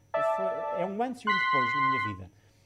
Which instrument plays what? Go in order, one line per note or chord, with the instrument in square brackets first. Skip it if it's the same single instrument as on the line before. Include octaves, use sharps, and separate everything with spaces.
[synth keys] D5 E5 A5
[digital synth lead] C6 [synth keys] F#6 B6